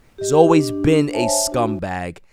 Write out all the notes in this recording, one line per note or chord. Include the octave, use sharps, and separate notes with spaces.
G4 D#5
D4
C5 C#5 E5 G#5 A5
D4 F#4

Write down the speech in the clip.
He's always been a scumbag,